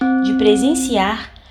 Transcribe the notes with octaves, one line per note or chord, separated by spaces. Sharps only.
C4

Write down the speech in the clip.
de presenciar